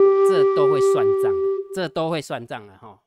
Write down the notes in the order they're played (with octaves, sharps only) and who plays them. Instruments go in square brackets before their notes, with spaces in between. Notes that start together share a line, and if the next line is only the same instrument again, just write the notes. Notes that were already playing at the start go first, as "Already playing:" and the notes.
Already playing: [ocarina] G4